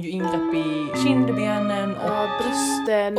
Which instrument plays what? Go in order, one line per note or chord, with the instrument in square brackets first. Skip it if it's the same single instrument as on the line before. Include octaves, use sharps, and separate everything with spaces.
[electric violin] E4 [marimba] B4 A5
[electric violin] D5
[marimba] B2 C4 F#4
[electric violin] D#5
[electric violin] G#4 A5 [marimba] C#5 D6 D#6
[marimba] C#4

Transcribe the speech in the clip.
ju ingrepp i kindbenen och, ja, brösten.